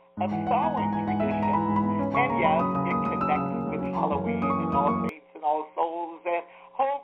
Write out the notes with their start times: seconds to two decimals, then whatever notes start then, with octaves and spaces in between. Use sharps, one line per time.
0.17 G#2
0.31 E3 F#5
0.47 G#2 F#5
0.62 B3 G#5
0.77 G#2 A#5
0.92 E3 G#5
1.07 G#2 F#5
1.20 B3 E5
1.31 G#5
1.38 G#2 A#5
1.53 E3 B5
1.68 G#2
1.76 B5
1.83 B3
1.99 C#4
2.13 C#3 C#6
2.30 D#2 A#5
2.44 F#3 B5
2.59 C#4 D#6
2.75 C#3 D#6
2.90 D#2 D#6
3.05 F#3 D#6
3.20 C#4 E6
3.35 C#3 E6
3.51 D#2
3.67 F#3
3.81 C#4
3.96 E3
4.12 F#2
4.26 A#3
4.42 C#4 D#6
4.50 C#6
4.57 E3
4.72 F#2 D#6
4.87 A#3 C#6